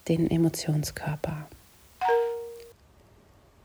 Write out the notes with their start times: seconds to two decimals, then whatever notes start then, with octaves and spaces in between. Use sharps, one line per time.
2.01 F#5
2.05 A#5
2.09 A#4